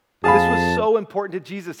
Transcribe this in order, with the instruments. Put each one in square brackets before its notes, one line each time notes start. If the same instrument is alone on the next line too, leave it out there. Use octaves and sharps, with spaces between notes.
[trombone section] F2 [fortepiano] G#4 F5 B5 [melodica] A5